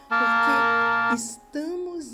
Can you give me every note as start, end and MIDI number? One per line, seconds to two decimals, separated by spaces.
0.11 1.13 58
0.11 1.13 70
0.11 1.13 81